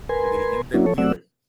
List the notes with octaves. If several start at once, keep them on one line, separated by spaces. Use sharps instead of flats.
A#4 B4 G#5 C6
F#3 A#3 C#4 D4 E4 F#4
F3 A4 C#5
F#3 A3 C4 D5 F#5 E6